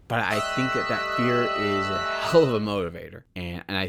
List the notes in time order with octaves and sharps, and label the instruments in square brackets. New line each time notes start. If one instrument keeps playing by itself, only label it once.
[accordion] G3 A3 [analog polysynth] D#5 E6 F#6 [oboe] E5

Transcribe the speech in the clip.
But i think that that fear is a hell of a motivator and, and i